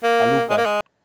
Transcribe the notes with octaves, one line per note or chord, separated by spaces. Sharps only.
A#3
G#3
A#3
G#3